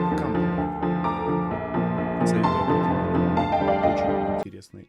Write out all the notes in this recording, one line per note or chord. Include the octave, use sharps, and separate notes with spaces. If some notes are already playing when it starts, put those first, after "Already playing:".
Already playing: D#2 D3 F3 A5 C6
D#2
D3 F3
D2
D3 F3
D2 A#5 D6
D3 F3
A#1
A#2 F3
A#1
A#2 F3
F1 A5 C6
F2 D3 F3
F1
F2 D3 F3
D2 F5 A5
D#5 G5
D3 G3
D5 F5
D2 D#5 G5
D3 G3